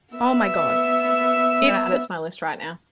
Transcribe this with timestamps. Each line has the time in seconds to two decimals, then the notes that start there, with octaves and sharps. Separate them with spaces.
0.14 B3 E5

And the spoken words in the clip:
Oh my god. I'm gonna add it to my list right now.